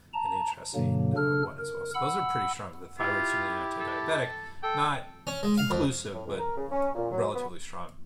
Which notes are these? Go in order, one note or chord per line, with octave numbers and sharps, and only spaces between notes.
A5 A#5
G2 B2 D3 F#3 A#3
C#3 D4 A4 F6
A#4
F#5 B5 E6
E4 F4 G4
A4
A4 G5
C#4
G#3
F5
F2
A2
C#2
A#4
C#3
C#4
A#2
F#3
B3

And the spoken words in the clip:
an interesting uh, one as well. So those are pretty strong. The thyroid stimulating anti-diabetic, not conclusive, but relatively strong.